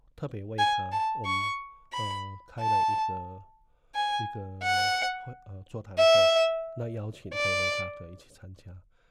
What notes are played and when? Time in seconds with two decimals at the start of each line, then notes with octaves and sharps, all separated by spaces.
0.59 G#5
0.92 A5
1.26 C#6
1.93 B5
2.61 A5
3.95 G#5
4.63 F#5
5.98 E5
7.34 D5